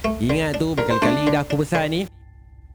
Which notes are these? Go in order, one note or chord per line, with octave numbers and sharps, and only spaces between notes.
A3
D3
D4
D3 A#4
C5
A3 D4 D5
D3
D4
D3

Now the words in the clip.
ingat tu berkali-kali dah aku pesan ni.